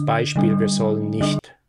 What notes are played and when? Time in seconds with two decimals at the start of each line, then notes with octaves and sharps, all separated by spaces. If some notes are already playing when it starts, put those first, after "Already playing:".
Already playing: D3 D4
0.36 D3 G3 D4
1.21 D3 G3 D4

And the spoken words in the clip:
Beispiel, wir sollen nicht